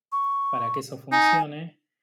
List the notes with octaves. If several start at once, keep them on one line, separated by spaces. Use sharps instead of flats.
C#6
D#4 G#5